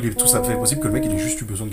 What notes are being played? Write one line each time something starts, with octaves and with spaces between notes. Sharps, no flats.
B3
D#4